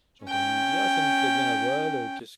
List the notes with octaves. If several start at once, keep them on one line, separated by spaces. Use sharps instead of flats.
C#4 G5